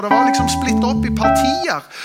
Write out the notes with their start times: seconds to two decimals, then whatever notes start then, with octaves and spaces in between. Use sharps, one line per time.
0.11 C#4 G5 B5
0.39 E2
0.68 A3
0.96 D2
1.24 C#4 E5 G5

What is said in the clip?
Det var liksom splitta opp i partier.